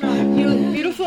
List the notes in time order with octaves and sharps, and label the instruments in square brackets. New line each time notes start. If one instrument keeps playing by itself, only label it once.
[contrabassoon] C#2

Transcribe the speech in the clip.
not. you beautiful